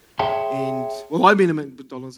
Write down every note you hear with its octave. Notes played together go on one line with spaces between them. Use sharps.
G#4 C#5 E5 G5 A5 C6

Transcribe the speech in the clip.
and well, I met him at McDonald's.